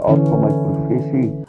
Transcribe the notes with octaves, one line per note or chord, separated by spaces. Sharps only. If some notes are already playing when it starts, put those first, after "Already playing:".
D3 E3 C#4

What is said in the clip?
aard van my professie